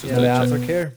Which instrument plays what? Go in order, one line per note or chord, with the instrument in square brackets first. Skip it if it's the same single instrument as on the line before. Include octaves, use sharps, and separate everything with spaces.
[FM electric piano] B2 B3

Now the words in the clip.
Just Yeah, the check- aftercare.